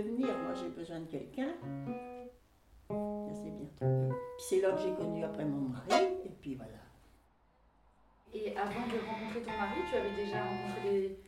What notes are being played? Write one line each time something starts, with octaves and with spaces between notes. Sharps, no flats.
C4 G#4
C#3
B3
G#3
C3
B4
D#4
G#3
F#4 C#5 D#5 F5 B5
G#2 G3 E4
D1 F4 A5
B2 G3 F#4